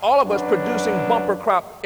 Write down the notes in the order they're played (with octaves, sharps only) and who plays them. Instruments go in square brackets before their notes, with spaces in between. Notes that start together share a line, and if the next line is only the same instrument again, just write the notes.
[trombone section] F#2 F#3 D4 B4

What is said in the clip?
all of us producing bumper crop